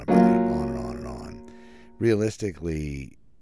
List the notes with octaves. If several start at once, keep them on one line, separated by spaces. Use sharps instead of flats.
F#3 A#3 C#4 F4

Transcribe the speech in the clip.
about it, on and on and on. Realistically,